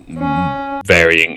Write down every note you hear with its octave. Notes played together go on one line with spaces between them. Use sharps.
C#4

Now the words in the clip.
varying.